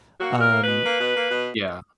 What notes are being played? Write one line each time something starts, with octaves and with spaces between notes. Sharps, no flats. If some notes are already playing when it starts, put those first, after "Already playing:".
A#3 F#4
B2 A#4
A#3
B2 B4
A#3
B2
A#3
B2